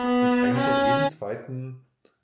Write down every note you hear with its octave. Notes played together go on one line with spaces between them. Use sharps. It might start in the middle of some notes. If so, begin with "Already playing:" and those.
Already playing: B3
C#4